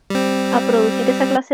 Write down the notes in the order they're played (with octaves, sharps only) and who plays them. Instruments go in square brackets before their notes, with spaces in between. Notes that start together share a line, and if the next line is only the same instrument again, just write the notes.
[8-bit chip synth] G3 C4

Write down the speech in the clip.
a producir esa clase